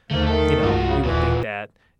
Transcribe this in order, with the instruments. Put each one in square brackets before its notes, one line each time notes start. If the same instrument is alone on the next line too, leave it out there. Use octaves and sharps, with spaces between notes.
[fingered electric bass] D#2 D3 [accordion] G#2 A#3 [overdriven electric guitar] A3
[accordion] D#3 A3 [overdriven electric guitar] A4
[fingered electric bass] C2 G2 G#3 [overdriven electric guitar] F4 F#4
[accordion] C#3
[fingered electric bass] D#1 [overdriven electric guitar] A#2 B3 [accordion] E3